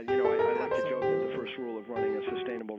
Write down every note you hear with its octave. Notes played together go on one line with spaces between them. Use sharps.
G4
A4
A#4
C5
G4
G4
F#4